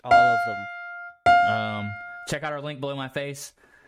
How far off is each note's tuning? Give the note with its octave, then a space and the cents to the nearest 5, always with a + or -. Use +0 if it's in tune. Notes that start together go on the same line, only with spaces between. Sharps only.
F5 +0
F5 +10